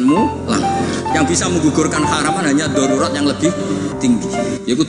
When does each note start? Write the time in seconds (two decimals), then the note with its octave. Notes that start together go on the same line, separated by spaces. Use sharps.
0.08 C6
0.16 F1 A5
0.47 F3
0.63 G5
0.80 F1
1.05 A5
1.10 F2 G5
1.42 F1
1.72 F3
1.96 C6
2.03 A1 A5
2.27 G5
2.36 G3
2.66 A1
2.75 D5
2.83 F5
2.90 D5
2.98 G2 C5
3.28 A1
3.45 D5
3.60 G3
3.92 C2
4.23 G3
4.33 F5
4.38 D5